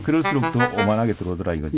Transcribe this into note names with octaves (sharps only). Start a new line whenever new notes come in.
G3
E3
B3
A#3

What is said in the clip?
그럴수록 더 오만하게 들어오더라 이거죠.